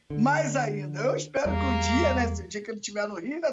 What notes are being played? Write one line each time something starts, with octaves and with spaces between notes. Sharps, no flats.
D3
E2 G3 G#3 A#3